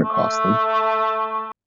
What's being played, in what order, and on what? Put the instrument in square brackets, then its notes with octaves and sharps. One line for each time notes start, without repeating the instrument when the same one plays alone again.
[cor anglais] A3